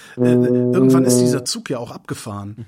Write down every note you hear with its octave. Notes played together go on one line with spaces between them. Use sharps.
B2
B2
C3
B2